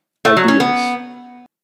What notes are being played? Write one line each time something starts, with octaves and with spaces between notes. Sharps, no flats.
A3
F#3
C#4
B3